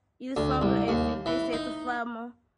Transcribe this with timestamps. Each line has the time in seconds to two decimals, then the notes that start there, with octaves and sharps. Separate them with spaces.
0.37 D2
0.62 C2
0.88 D#2
1.26 E3
1.53 D#4